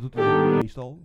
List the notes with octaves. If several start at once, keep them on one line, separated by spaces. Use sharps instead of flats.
D#3 G3 B3 D4 G4 A4